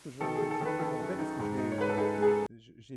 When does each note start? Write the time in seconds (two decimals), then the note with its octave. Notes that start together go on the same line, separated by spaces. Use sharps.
0.21 D#3 A4
0.35 G#4
0.41 D#3
0.51 A4
0.61 D#3 B4
0.79 D#3 A4
0.99 F#2
1.19 D#4
1.39 G#2
1.58 D#4
1.72 C#5
1.78 G#2 B4
1.89 A4
1.97 D#4 G#4
2.18 G#3 G#4
2.27 A4